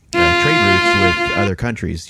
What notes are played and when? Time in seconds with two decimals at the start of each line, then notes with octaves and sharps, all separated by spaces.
0.16 F4